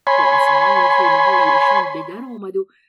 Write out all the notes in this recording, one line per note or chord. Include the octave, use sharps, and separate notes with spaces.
C#5 G#5 B5 C6